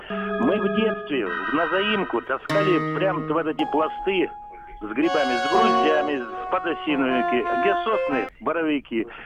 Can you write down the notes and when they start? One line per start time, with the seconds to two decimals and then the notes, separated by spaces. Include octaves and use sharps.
0.10 G3 G#4 E5 D#6 G#6
1.26 B5 D#6 E6 F#6 G6 A#6
2.49 D#3
3.59 G#5
5.04 C#5 F#5
5.53 A#3 F#4
6.31 F#4
6.88 F3
7.08 F4
7.44 F4
7.92 C5
8.11 C4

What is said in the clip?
Мы в детстве на заимку таскали прям вот эти пласты с грибами, с груздями, с подосиновики, где сосны, боровики.